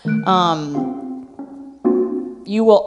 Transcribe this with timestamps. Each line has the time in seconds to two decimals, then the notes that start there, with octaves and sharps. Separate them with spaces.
0.05 D#3 A3 F#6 D7
0.74 C4 C#4 F4 G4 F5 C6
1.39 C#4
1.85 A#3 C4 D4 F4 F#4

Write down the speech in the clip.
Um, you will